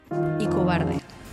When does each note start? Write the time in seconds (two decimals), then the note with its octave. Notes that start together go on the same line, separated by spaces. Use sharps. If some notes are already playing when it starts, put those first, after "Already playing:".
0.11 D#3 F4
0.45 F2
0.79 C#3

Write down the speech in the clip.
y cobarde.